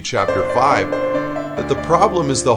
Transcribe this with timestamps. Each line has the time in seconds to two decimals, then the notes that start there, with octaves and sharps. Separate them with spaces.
0.18 D5
0.28 G1 C5
0.49 D5
0.71 D3 D5
0.92 C5
1.14 D3 D5
1.36 E5
1.57 D2 D5
1.78 D5
2.00 F3